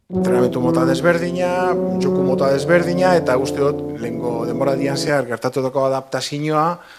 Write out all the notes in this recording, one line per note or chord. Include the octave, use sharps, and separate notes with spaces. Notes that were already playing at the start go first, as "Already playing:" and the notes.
E2 C3 E3 F#3
E3
F#3
F2 D3
D2 C#3 E3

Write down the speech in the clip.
Entrenamentu mota desberdina, joku mota desberdina, eta uste dut, lehenko demoraldian zehar, gertatu doko adaptazioa,